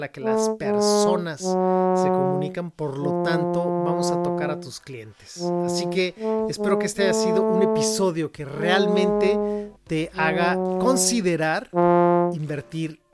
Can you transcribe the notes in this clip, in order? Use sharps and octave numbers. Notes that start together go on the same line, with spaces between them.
A3
G#3
F#3
F3
F3
A3
G#3
A3
G#3
F#3
F3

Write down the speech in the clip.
la que las personas se comunican. Por lo tanto, vamos a tocar a tus clientes. Así que espero que este haya sido un episodio que realmente te haga considerar invertir